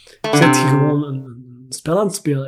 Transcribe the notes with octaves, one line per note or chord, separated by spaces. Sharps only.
A3
D3
C3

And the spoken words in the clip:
zet je gewoon een, een, spel aan het spelen.